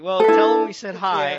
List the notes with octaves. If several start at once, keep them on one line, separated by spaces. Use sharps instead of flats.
D4 E4 A4 B4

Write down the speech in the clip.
Well, tell him we said hi yeah.